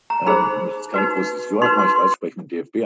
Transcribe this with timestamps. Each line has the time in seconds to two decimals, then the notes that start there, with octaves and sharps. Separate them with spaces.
0.10 A#5
0.26 D#4 G#4 C5 B5
0.94 D#4 F#4 B4
1.62 D#4 F#4 B4 C6
1.79 C6
1.96 C6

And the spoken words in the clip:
Ähm, muss jetzt keine große Diskussion aufmachen. Ich weiß, ich spreche mit dem DFB.